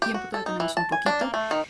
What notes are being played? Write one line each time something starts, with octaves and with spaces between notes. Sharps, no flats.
G4
F#4
A4
D#4
E3
A5
G#5
D4
A#3
A3
D#3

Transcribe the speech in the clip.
tiempo, todavía tenemos un poquito,